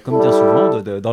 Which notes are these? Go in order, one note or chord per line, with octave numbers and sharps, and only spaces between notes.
G3 E4 A4